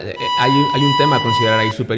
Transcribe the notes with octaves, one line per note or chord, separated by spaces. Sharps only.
B5
B5
B5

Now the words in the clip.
eh, hay, hay, un tema a considerar ahí súper